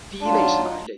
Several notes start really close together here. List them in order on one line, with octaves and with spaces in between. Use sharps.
D4 F4 F#3 D#4